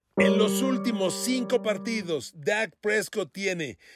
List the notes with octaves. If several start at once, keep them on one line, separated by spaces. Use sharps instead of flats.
G3 A#4 C#5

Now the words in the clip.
En los últimos cinco partidos, Dak Prescott tiene